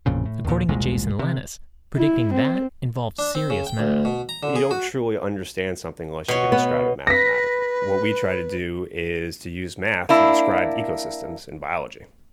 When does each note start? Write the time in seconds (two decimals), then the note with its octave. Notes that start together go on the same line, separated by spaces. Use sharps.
0.06 A1 F2 A#2 C#3
0.25 A2
0.45 D#2 A#2
0.69 E1 C2 A#2 G#3
1.19 C3
1.97 E4
2.34 C4
3.19 D4
3.35 C4
3.50 C#3
3.67 G5
3.79 D2
4.05 B2
4.29 A#5
4.43 D3
4.56 G#4
4.71 F#4
6.28 B2 C#5
6.52 B3
7.07 B4 A#6 B6
10.09 A#3 D4 E4